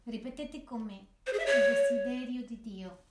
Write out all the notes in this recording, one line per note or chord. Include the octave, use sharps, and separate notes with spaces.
C5
G#4
E5
C#5